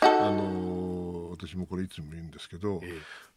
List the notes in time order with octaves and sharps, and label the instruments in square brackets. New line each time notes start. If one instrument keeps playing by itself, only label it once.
[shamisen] D#4 F#4 A4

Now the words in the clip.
あの私もこれいつも言うんですけど、えー、